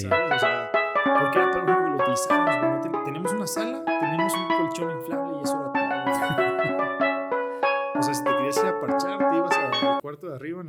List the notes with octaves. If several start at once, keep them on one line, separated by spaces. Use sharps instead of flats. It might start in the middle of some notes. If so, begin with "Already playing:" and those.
B4 E5
F#5
G#4 E5
G#4 E5
D5
C#4
D5
F#4 D5
F#4
C#5
D4 D5
E5
E4
G#4
B4
E4
E4 G#5
A5
E4 B5
C#6
E4 B5
B4
C#4
C#4
C#4 A5
F#5
C#4 B5
F#5
F#4 E5
E5
C#4
D5
C#4 E5
B4
C#5 G#5
D4
C#5
A4
C#4
C#4
G#4 A5
C#6
C#4